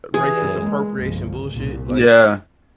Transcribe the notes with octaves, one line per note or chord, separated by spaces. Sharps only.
E3 G#4
G#3 A#3
G1 C2 F3
C2 A#2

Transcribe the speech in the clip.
racist Yeah. appropriation bullshit. Like, yeah.